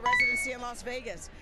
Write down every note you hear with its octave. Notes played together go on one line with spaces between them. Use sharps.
B5
B6
C#7